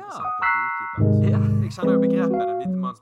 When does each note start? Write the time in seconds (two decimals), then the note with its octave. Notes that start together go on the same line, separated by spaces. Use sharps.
0.20 F#5 D#6
0.42 A#5 C#6 E6 F#6 B6 C7
0.98 G#2 C3 D#3 G#3
1.83 F3 G#3 C4 B4
2.31 F#4 F5
2.65 F#3